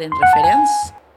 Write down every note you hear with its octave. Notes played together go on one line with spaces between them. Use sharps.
C6
F#5
A5
G#5